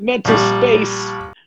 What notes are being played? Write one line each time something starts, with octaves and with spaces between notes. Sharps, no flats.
A#1 G3